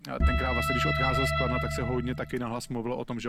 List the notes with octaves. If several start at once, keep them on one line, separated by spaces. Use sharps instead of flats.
D2 E5